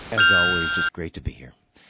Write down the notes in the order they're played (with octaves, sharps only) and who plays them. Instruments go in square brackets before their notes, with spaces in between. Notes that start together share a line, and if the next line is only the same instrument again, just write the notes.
[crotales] F6 G6 F7